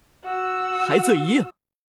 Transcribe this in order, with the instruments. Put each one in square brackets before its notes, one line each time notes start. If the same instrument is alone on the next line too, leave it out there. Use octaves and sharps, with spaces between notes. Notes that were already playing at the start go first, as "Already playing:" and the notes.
[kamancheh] F#4 E6